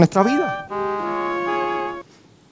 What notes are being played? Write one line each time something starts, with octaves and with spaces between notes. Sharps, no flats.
D5 G5
G#3 G4
F4 C#5
G#4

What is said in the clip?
nuestra vida.